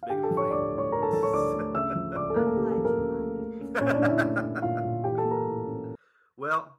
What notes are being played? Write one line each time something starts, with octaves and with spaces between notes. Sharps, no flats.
F5
D3 G4 G5
A4 A5
F3
C#5 C#6
D2 D5 D6
A3
C#5 C#6
D3 A#4 A#5
A4 A5
F3 A4 A5
C#5 C#6
D2 D5 D6
A3
C#3 E5 E6
F3
C#2 D5 D6
A4
A3 A#3 A#4
A4
C#3 G4
A4
F3
A#3 A#4
C#2
A3
A3
C#4
A#2 C#4 C#5
D4 D5
A#2
E4 E5
A3
C#4
A#2 F4 F5
A#2
E3 G4 G5
A4 A5
A#3
A#4 A#5
A2
C#4